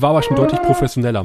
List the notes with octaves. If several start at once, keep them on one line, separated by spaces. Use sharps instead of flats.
A#4
C#4
D#4
F4
F4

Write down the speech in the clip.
war aber schon deutlich professioneller,